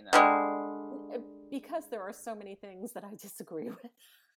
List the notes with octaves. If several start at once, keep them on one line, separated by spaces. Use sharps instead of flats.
D3 G3 G#3